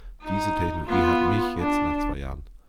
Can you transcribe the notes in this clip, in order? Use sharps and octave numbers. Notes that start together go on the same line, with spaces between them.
D#4
B3 F4
D4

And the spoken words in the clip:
diese Technologie hat mich jetzt nach zwei Jahren.